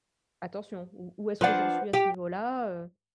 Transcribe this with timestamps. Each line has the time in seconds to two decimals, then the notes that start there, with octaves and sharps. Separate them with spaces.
1.41 F3 D4 B4 C5 F#5
1.93 G4 G5